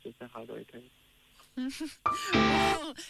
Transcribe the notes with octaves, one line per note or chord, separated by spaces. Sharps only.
D6
D2 E4 G4